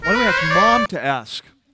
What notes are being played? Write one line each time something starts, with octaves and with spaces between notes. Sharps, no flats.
A#4
B4
C5
C#5
D5